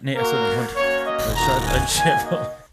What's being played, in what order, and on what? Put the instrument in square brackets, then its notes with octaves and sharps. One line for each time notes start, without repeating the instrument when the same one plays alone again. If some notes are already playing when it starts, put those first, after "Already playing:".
[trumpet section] A#3 F#4 A#4
A#3 C#4 F#4 C#5
D#5
A#3 D#4 F#4 A#5
G#5
A#3 D#4 F#4 G#5
D#5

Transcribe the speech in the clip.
Nee, achso, den Hund. Ein Schäfer.